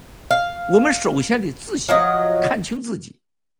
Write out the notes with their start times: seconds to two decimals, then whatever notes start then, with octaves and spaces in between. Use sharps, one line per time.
0.31 F5
1.89 F3 F#3 D#5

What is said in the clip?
我们首先得自省，看清自己，